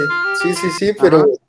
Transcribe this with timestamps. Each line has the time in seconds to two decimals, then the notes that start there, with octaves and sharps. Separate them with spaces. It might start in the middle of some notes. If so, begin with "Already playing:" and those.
Already playing: F6
0.10 F4
0.24 G4
0.40 G4
0.55 F4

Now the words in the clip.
Sí, sí, sí, pero.